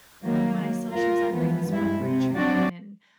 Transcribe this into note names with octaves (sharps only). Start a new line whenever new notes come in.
D#3 F#3 A#3
F4 A#4
E3 F3 B3
G2 G3 G#3 E4
C3
F#3 C4 D4 F#4 D5